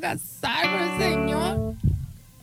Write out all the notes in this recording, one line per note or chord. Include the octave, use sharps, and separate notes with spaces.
F#3 D4
D2 A3